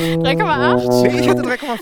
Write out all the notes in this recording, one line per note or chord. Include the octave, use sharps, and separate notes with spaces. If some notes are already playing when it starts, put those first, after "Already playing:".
Already playing: E3
B2
B2
B2